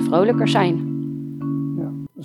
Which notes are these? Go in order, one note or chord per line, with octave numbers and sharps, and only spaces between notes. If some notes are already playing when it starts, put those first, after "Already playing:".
Already playing: D3 A#3 C#4 E4
D3 A#3 C#4 E4
D3 A#3 C#4 E4
D3 A#3 C#4 E4